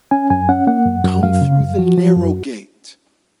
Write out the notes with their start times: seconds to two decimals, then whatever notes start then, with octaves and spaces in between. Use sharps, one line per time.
0.11 C#4 G#5
0.30 F#2 G#5
0.49 C#4 F#5
0.67 A#3 F#5
0.86 F#2
1.04 F#2
1.23 F#2 F5
1.42 C#3
1.60 F#2
1.79 F3 F#4
1.97 F3
2.16 F#2